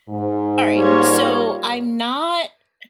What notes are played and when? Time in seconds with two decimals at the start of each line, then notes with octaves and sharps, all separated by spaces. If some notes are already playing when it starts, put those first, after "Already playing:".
0.09 G#2
0.77 G3 A#3 F4 A#4 C#5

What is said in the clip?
All right. So I'm not.